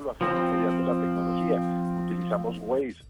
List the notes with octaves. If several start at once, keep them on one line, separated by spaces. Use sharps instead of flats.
F3 C4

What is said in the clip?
lo hacemos mediante la tecnología. Utilizamos Waze,